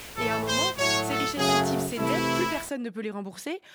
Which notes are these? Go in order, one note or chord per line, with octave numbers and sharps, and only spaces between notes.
A2 E3 A3 A4
C5
A2 F#3 A3 C#5
A4
F#2 C#3 F#3 A3 G#4
C3 E3 A3 E4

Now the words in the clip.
Et à un moment, ces richesses fictives, ces dettes, plus personne ne peut les rembourser.